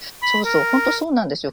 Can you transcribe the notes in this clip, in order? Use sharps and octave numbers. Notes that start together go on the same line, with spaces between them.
B5
A#4